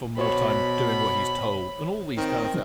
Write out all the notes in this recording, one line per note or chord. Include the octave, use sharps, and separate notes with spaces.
B2 C5 C#5 B5
D#3 C4